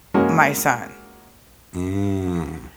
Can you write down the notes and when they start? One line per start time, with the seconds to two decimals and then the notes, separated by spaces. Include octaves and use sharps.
0.14 G#3 A#3 C#4 F#4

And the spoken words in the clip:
my son Mm.